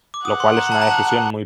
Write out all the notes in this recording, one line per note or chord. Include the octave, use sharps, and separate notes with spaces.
D6
F#5 D#6
C6
A#5
A5
A#5
A5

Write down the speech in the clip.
lo cual es una decisión muy